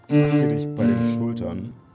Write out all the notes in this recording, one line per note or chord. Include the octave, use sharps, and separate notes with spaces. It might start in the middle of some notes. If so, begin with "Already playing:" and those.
D3
A#2